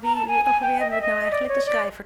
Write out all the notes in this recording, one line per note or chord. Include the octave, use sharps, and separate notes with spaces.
A#5
A5
G#5
G#5
G5
D#5
E5
D#5
D5
C#5
D5